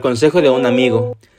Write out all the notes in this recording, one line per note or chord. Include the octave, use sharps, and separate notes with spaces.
C4
B3
C4
B3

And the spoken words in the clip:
consejo de un amigo,